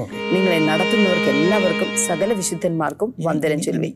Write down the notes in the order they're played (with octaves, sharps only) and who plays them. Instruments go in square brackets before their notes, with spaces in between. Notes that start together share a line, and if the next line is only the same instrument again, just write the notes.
[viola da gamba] G#3 A#4